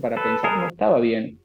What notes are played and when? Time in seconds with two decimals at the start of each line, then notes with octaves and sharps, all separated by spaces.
0.17 A4 B4
0.44 G#4 A#4